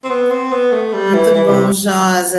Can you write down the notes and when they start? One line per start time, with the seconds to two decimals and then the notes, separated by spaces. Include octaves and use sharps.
0.04 C4
0.10 B3
0.31 C4
0.52 B3
0.72 A3
0.93 G3
1.14 E3
1.35 E3
1.49 C3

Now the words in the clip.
Muito bom, Josa.